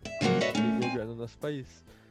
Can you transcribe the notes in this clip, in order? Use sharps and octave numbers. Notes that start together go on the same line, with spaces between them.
E5
C#3 F3 F#3 A#3 F#4
F#4 A4 B4 C#5 D#5 E5
A3 C#4
C4 G#5